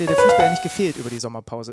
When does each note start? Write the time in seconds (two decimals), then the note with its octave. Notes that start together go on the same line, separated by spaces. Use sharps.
0.07 C#5
0.18 B4
0.29 F5
0.40 F#5